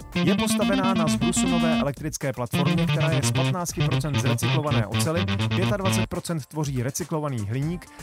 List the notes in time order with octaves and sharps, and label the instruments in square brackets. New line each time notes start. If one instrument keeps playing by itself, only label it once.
[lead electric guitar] F3
G3
A3
A3
A#3
C4
A#3
A3
A3
A#3
A#3
C4
A#3
F3
F3
E3
D3
D3
C3
A#2
C3
D3
C3
A2
A#2
A#2
C3
A#2
A2
G2
G2
A2
A2
A#2
A2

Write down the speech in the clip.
Je postavená na zbrusu nové elektrické platformě, která je z 15% z recyklované ocely, 25% tvoří recyklovaný hliník